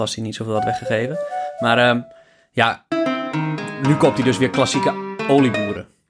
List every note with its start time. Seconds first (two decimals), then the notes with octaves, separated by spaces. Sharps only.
0.55 F#5
0.85 C5
1.12 D5
1.30 F#5
1.58 E5
2.92 E4
3.06 C4
3.33 D#3
3.58 G#3
3.84 G#2
4.04 G#2
4.22 F#2
4.54 C4
4.74 G3
5.19 A3
5.38 B2
5.54 D#5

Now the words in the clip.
Als hij niet zoveel had weggegeven. Maar ehm, ja, nu koopt hij dus weer klassieke olieboeren.